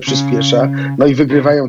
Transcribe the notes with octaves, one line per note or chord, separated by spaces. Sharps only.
C#3
C3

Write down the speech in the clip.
przyspiesza, no i wygrywają